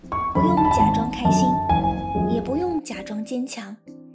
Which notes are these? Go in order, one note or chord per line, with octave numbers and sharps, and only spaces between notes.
C#6
F#2 D3 B5
A5
B5
A5
G#1
F#2 D3 A5
F#1 G#5
F#2 F3 G#3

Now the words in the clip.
不用假装开心，也不用假装坚强，